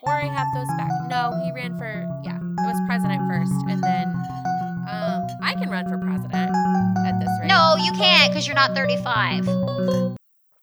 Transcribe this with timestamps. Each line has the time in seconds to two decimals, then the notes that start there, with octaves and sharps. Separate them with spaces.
0.06 C#3 A5
0.22 C#3
0.37 C#3 A5
0.53 C#3
0.69 E3 G#5
0.85 C#3 F#5
1.00 E3
1.11 E3 F#5
1.31 F3 E5
1.48 C#3
1.63 F3
1.79 C#3
1.94 F3
2.10 C#3
2.26 F3
2.41 F3
2.58 F#3 G#5
2.73 F#3
2.89 F#3
3.04 C#3
3.19 F#3
3.36 C#3
3.51 C#3
3.66 F#3
3.83 F3 F#5
3.99 F3
4.14 C3
4.30 C3
4.45 F3 F#5
4.61 F3
4.77 C3
4.92 F3
5.02 E5
5.07 F#3 F5
5.23 B2
5.39 F#3
5.55 F#3
5.70 F#3
5.86 F#3
6.02 F#3
6.17 B2
6.33 F#3 F#5
6.49 F#3 G#5
6.65 F#3
6.74 G5
6.80 A2
6.96 F#3 F#5
7.11 A2
7.27 A2 F#5
7.44 F#3
7.59 B2 G5
7.74 F#3 A5
7.90 F#3
8.00 D#5
8.06 F#3
8.21 B2 D5
8.37 B2
8.53 B2 D#5
8.69 F#3
8.84 B2 D5
9.00 B2
9.16 B2
9.31 F#3
9.46 B2 C#5
9.63 B2 C#5
9.78 F#3
9.88 C5
9.93 B2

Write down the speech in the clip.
Or I have those back. No, he ran for yeah. It was president first, and then um I can run for president at this rate. No, you can't because you're not 35.